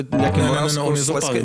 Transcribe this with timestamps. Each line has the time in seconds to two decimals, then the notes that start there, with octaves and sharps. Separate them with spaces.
0.12 B2
0.19 A2
0.26 F2
0.32 G2
0.39 C#3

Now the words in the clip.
je nejaké Ne, ne, ne, on je z Opavy.